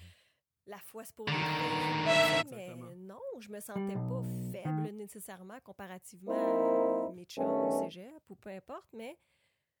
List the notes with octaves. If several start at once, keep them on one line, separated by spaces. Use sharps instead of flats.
D3 D#3
E5
G3
B1
D#3
A#3 C4 D#4 E4 A#4 C5
G2 D#3 A3 B3 C#4